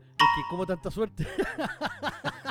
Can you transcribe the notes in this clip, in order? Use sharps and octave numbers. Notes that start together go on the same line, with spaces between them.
A#5 B5 C#6 A#6 F#7